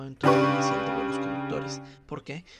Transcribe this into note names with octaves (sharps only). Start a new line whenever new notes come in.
C#3 D4 G4 B4 C#6